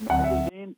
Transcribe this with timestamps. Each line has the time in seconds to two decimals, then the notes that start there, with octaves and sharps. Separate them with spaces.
0.09 D2 D3 F#3 C4 F#5
0.24 E5